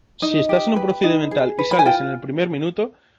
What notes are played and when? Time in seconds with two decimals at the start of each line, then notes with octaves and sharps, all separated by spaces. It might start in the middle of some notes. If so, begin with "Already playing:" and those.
0.22 D#4 D#5
0.49 G4
0.76 B4
1.04 D#4
1.31 G#4
1.59 B4
1.71 B5
1.79 G#5
1.86 F4 G5